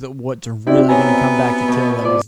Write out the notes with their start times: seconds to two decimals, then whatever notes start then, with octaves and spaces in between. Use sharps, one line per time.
0.67 C4 D#4 E4 F#4 G4 D5
0.89 B3 C#5 G#5 A#5
1.68 B2
2.05 F4 C5 D5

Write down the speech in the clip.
that what's really gonna come back to kill them is